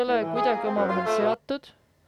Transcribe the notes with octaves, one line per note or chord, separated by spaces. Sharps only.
A2
E3
G#4
A#3
C4
F#2
F4
A3
B2